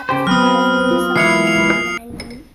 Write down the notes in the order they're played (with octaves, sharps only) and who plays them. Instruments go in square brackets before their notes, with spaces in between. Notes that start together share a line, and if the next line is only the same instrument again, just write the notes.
[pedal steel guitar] C#3 G4 C5
[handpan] F#3 B3 [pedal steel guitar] C4 B4 [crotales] D#6 F6
[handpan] F4
[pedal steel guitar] E3 G#3 E4 [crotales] C7 C#7 F7
[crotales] F7